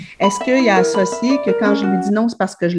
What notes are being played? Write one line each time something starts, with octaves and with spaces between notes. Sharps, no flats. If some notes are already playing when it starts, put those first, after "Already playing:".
B5
E5
E4
A#4
B5
E5
D5
A#4
C#4
F#4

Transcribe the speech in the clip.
Est-ce qu'il a associé que quand je lui dis non, c'est parce que je ne